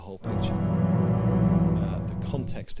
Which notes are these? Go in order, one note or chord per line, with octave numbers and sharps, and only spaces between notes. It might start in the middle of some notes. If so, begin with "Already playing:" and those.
B1 G2 A#2 E3 F#3